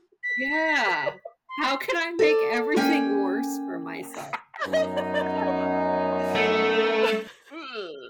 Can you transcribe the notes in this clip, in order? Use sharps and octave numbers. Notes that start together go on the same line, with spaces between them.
B6
C6
A4 D5
A#3 C#4 G5 G#5
F#2 B3 C#4 D#4
A3